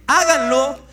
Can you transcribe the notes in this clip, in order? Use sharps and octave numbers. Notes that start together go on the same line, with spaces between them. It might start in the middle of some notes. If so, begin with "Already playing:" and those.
E5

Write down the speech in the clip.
Háganlo